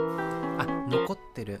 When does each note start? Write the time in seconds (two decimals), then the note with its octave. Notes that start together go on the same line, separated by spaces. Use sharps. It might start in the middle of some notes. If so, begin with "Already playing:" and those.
Already playing: E3 C#4 A#4
0.18 G4
0.43 C#4
0.68 C#4
0.92 F3 A#4